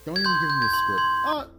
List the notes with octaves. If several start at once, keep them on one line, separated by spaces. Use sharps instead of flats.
G#6
C6 G6
G6
G#6
C6
C6 G#6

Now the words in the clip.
don't even give me this script. Uh,